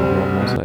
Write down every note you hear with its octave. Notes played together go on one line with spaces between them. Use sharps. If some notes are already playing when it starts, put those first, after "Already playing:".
Already playing: D2 C3 G3 C4 G#5 C6
B2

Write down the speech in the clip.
environnement, ça